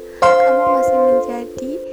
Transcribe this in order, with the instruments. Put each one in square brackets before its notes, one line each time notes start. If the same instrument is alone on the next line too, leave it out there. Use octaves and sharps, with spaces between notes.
[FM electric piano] C5 F5 C6